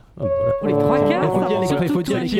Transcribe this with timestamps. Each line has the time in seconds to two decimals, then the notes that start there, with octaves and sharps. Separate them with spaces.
0.22 C#5
0.61 D3
1.14 F#3